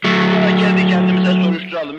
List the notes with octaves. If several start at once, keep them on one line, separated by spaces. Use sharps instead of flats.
F#3 A3